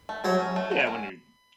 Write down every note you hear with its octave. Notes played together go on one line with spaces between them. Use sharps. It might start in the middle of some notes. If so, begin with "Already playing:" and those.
A3
F#3 A3
C#4
A3
F#4
C#4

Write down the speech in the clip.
Yeah, when you're